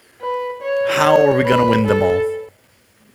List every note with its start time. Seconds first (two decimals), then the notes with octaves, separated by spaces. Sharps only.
0.21 B4
0.62 C#5
1.04 C#5
1.45 B4
1.86 A4